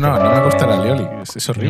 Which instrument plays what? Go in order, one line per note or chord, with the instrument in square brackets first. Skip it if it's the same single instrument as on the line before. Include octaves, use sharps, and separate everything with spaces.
[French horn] C#4 [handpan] D5 E5